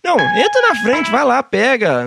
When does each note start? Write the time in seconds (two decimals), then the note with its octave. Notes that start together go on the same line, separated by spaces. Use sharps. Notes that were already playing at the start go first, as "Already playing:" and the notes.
0.19 G#5
0.93 E4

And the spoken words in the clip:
Não, entra na frente, vai lá, pega.